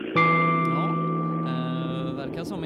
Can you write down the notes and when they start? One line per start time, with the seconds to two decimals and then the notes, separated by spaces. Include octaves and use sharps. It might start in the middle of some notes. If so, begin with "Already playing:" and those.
0.16 E3 D6 C7